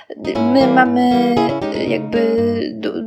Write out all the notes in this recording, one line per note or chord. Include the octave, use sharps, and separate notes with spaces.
D#4
G#2 C#4 E4
E3 G3 A#3
G#2
E3 G3 A#3
C#3 E4 G#4
C#4 E4
G#3 C#4 D#4 G4
D#4
C#3
G#3 C#4
G2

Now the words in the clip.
my mamy jakby,